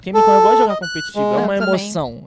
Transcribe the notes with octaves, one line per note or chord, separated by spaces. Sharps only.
A4
D#5
F#6
G#3
F6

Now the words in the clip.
Quem me conhece, eu gosto de jogar competitivo. É Eu uma também. emoção.